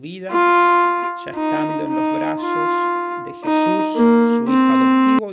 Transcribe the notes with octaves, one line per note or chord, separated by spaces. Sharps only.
F4
D#4
D#4
F4
D#4
A#3
C4